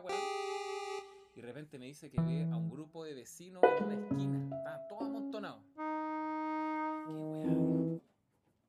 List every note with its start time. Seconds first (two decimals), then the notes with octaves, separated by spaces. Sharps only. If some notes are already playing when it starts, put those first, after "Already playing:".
0.09 G4 G#4
2.18 E3
3.63 B4
3.80 G#3
4.11 C#3
4.51 E5
5.00 C#4
5.78 D#4
7.08 D#3
7.44 F2 E3